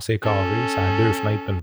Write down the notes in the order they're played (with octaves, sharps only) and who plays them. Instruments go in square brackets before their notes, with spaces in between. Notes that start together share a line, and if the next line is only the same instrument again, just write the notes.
[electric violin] C#4 A4